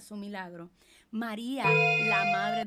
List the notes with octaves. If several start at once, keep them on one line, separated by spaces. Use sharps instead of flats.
D#3 A4 B4 F5 D#7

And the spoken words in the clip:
su milagro. María, la madre